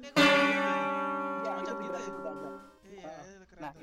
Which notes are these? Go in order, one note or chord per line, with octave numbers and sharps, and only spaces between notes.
G3 C#4 D4